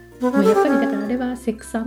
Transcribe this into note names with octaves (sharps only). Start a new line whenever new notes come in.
B3
C#4
A4
G4
C#4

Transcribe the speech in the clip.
もうやっぱりだからあれはセックス